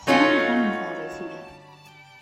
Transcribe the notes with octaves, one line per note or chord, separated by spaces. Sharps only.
F#3 A3 C#4 D#4 F4 F#4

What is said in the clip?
خام همین آرزویم.